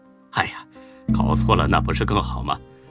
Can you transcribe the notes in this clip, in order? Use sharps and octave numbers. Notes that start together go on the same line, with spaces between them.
B1 A3